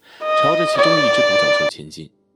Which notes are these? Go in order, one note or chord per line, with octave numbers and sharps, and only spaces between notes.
D#5
D5